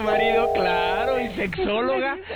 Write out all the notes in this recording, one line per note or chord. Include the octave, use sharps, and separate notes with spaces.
G#4 A#4 D#5 E5 F#5 G5